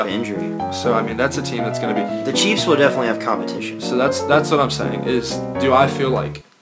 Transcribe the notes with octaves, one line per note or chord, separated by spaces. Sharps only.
G#2
E3 G#3
F#2 G5
D3 G3 A#3
E2
C#3 F3
B2 F5
E5
G#3 B3 D4 F#5
F5
A2 E5
E3 G3 B3 D4
A#2 E5
D5
F#3 B3 D#5
E5
A2 D#5
F3 A#3 C#4
A2
F#3 A#3 D4
F#2 C5
A4
D3 F3 A#3 A#4
D2
C#3 F3 G#3 B3
C2 A#4
B2 G3 C4
F#2 C#5
D3 F#3 A#3
D2